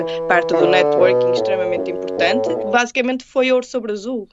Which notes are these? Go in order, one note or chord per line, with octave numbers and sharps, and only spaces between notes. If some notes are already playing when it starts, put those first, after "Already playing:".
Already playing: E3
E3
D3
B2
A2
F#2
A2
B2
A2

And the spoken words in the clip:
parte do networking extremamente importante, basicamente foi ouro sobre azul.